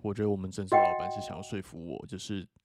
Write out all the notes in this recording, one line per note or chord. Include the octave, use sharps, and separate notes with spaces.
F#4 D#5 F#5 G5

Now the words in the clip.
我觉得我们诊所老板是想要说服我，就是